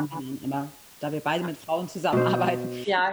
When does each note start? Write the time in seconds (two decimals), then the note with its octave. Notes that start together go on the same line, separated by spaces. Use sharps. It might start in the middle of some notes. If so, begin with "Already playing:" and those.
2.13 B2 C5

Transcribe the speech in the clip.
von Männern, aber da wir beide mit Frauen zusammenarbeiten. Ja,